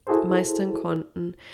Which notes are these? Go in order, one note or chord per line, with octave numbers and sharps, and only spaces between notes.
E4 F#4 G#4 A4 C5